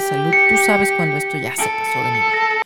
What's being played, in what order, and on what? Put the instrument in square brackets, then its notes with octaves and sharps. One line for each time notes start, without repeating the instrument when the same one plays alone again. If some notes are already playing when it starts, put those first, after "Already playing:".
Already playing: [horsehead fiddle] G4
[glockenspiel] C#7
[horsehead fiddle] A4 [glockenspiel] D7
[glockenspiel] C#7
C#7
A#6
C#7